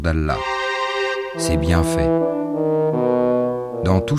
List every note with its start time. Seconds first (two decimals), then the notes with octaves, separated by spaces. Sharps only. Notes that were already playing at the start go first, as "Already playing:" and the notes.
0.24 G4 C5 A#5
1.35 E3
1.75 E3
2.21 D4
2.53 D#3
2.92 B2
3.70 A#2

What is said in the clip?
d'Allah. C'est bien fait. Dans tout